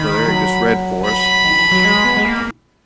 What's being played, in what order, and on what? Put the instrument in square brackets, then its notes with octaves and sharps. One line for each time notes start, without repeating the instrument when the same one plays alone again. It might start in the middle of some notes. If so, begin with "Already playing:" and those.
Already playing: [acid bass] D#3 [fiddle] B5
[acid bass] F#3
[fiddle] B5
[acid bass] D#3
F3
F#3
G#3
B3
G#3
A#3